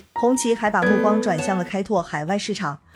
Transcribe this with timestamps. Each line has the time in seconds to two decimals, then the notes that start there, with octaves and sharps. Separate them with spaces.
0.16 A#5
0.82 A3 B3 D5 G#6
1.38 F#4 C#5 A5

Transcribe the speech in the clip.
红旗还把目光转向了开拓海外市场，